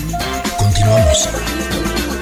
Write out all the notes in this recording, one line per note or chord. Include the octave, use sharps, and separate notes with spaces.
F5
F5
E5
D#5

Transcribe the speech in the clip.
Continuamos.